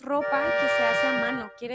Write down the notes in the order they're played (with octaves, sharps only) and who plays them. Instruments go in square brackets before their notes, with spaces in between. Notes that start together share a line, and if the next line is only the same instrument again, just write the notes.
[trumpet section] G4 A#4 [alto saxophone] D5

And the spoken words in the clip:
ropa que se hace a mano. Quiere